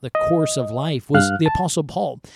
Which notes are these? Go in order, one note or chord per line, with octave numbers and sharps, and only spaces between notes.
D#5
G2 F5 F6 F#6
A5